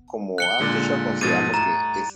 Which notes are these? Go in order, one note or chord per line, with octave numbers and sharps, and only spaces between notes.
F#6 C#7 G7
A#2 D3 G#3
G#2 B2 F3 A6 D#7
A2 A#5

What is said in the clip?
como Aftershock consideramos que es